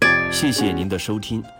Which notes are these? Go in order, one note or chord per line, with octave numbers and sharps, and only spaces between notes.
F2 C3 F3 D5 G#6
G#3 C#4 F#4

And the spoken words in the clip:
谢谢您的收听。